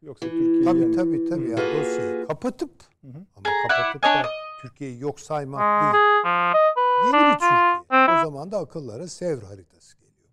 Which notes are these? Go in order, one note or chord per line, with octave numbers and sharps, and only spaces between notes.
E3
A#3 F4 F#4 G#4 A4 B4
G#4 A#5
E4 D5 F#5
D4 C#5 D#5 G#5
D#5
G#3
G#4
F3
D#5
B4
D4
F4
C4
E4